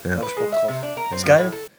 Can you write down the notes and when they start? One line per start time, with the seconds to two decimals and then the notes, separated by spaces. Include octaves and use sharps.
0.22 B4
0.37 G#3
0.52 E5
0.68 C3
0.83 D4
0.97 A#4
1.12 C4
1.23 F3
1.38 A2
1.52 A4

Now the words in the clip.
Da habe ich Bock drauf. Ist geil?